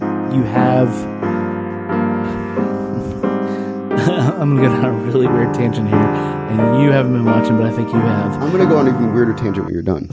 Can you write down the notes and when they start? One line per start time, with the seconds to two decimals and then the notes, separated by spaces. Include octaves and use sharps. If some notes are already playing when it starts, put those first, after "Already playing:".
Already playing: G#2 F3 C4 D#4
0.55 G#2 F3 C4 D#4
1.22 G2 F3 A#3
1.89 G2 F3 A#3
2.57 G#2 G3 C4
3.23 G#2 G3 C4
3.91 G3 A#3 D#4 G4
4.57 G3 A#3 D#4 G4
5.25 F2 D3 G3 D4 G#4
5.92 F2 D3 G3 D4 G#4
6.59 G3 A#3 D#4 A#4 D5
7.25 G3 A#3 D#4 A#4 D5
7.93 G2 D3 F3 A#3 F4
8.60 G2 D3 F3 A#3 F4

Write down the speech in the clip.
you have. I'm gonna go down a really weird tangent here, and you haven't been watching, but I think you have. I'm gonna go on an even weirder tangent when you're done.